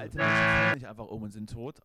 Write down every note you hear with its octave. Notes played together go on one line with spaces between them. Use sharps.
A2 E3 A3 C#5